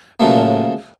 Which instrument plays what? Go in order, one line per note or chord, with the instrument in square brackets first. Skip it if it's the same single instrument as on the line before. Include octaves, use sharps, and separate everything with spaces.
[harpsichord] C#3 F3 F#3 A3 A#3